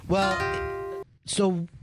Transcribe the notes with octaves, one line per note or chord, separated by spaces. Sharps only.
F4
D#5
G4